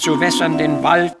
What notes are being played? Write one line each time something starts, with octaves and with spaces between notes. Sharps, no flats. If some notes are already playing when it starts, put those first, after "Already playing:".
B3 C4 D4 F4 A#5
C4 E4 D5 E5 F#5
F5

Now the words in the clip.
zu wässern den Wald